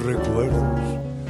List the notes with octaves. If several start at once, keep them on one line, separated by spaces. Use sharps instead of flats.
A2 E3 A3 C#4 F#4
A#2 G3 A#3